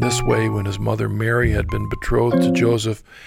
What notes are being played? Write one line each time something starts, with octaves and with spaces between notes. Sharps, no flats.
B2 F#4 F#5 G#5 D6 D7
A5 C#6
G#1 D#2
C6
F3 C4 F4 C5 C#5 F5